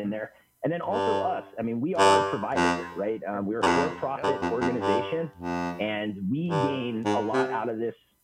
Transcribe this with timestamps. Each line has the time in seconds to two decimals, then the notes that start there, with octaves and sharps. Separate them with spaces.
0.85 G2
1.98 G2
2.55 F2
3.62 G2
3.67 F2
4.23 G2
4.42 F2
4.61 F2
4.80 G2
5.36 F2
6.48 G2
7.05 G#2
7.33 C3